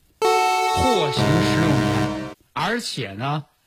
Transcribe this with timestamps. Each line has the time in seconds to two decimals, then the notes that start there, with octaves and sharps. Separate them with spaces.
0.22 F#4 A4
1.16 C2 G#2